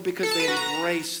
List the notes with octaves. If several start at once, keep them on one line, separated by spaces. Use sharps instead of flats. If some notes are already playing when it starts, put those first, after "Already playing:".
A4
A5
B4
F#4
A#5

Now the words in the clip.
because they embrace